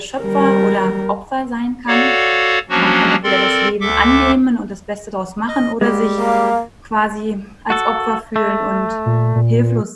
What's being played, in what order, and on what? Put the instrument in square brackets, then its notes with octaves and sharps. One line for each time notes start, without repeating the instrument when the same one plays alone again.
[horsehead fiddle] G3 A#4
[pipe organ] F#4 A4 C#5 D5 F5 F#5
F3 F#3 A#3 C#4 D4 F#4
C4 A4 A#4 D5 C6
D2 A4 E5 D6
[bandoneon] D#5
[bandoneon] G3 G4 [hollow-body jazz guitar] G#3
[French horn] A#3 [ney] F5
[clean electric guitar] F#4 A4
A3
[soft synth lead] A#2
A#2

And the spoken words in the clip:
Schöpfer oder Opfer sein kann. Man kann entweder das Leben annehmen und das Beste daraus machen oder sich quasi als Opfer fühlen und hilflos